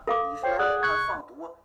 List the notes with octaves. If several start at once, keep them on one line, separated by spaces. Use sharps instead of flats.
A4 F5 D6
C5 C#5 G5
G#4 D5 F#5 F#6
C2 C#6 F#6 G#6